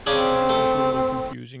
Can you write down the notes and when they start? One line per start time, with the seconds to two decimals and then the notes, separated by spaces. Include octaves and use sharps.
0.06 C#3 C4 D4 G#4
0.49 A3